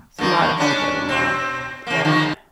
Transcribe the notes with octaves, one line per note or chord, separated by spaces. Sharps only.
G2 D#3 A#3
C#4 D4
B2 C4
C3 A#3
D3 D#3 F3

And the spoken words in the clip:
Som bare handler om å leve.